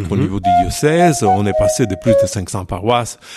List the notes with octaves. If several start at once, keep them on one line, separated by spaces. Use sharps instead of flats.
F5
F5
F#5
D#5
C#5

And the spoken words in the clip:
Au niveau du diocèse, on est passé de plus de 500 paroisses